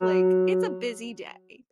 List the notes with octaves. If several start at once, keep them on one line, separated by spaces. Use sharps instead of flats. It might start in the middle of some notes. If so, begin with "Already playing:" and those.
Already playing: F#3